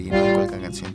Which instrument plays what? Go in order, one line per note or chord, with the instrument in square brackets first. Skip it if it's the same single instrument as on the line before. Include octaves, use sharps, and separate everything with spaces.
[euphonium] G3 [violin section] F4